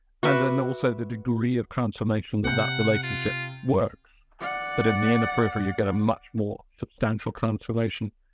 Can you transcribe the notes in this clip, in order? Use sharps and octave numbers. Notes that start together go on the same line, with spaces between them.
F#4 B4 E5 D6
C3 F#5 G6
F4
D5 F#5